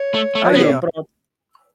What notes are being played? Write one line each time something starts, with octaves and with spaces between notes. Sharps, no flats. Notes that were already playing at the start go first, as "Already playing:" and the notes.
Already playing: C#5
A3
A3
B3